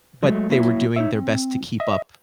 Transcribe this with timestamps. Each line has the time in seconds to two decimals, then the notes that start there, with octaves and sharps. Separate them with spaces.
0.23 F#3 G#3 A3
0.50 F#3 A#3 E4 C#5 E5
0.96 D#4 C#5 E5
1.14 C4
1.80 D#5 E5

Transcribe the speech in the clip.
but they were doing their best to keep up